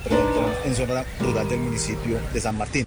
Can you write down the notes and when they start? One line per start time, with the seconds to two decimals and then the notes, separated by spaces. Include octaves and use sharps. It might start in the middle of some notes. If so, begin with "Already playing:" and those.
0.10 D4 D#4 B4 C5 D5 D#5
0.47 D5
1.20 D#3 G3 G#3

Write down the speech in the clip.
presentó en zona rural del municipio de San Martín.